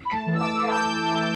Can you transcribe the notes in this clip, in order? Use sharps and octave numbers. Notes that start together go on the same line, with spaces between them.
B5
A3 A5
E3
E6
E3 D6
E3
E3 G6
E3
E3
A3